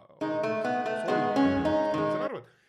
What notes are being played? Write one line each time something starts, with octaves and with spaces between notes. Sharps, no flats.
D#3 G#3 D#4
A3
B3
A3
D#3 G#3 B3
C#4
D#4
D#3 G#3